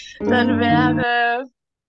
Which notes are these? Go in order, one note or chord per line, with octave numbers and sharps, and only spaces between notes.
G#3
G2 A#3
G2
D#3